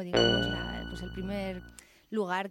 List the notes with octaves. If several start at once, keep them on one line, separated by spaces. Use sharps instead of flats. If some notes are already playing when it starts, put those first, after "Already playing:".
A#1 F#6